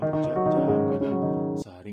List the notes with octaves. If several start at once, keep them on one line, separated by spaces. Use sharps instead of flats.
D#3 D#4
D#3 D#4
D#3 D#4
F#3 F#4
D#3 D#4
C#3 C#4
G#2 G#3
C#3 C#4
C#3 C#4
F#3 F#4
D#3 D#4